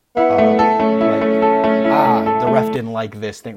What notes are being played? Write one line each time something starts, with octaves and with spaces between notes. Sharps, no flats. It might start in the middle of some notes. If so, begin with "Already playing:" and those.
B3 E4
A3
A4
A3 C#4
E4
A3
A4
A3
E4
A3
A4
A3